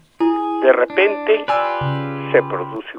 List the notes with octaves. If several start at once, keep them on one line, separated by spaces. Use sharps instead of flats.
E4 G#4
D4
F4 G4 B4 D5 G#5 E6
C#3